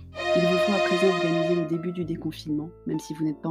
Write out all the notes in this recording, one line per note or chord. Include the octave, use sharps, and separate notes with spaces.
F4 D#5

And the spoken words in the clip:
il vous faut à présent organiser le début du déconfinement, même si vous n'êtes pas